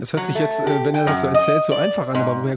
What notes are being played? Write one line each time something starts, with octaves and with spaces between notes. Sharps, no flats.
F#3
A3
G4
G5
F#2
D#5
D5
G#2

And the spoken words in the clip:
Es hört sich jetzt, äh, wenn er das so erzählt, so einfach an, aber woher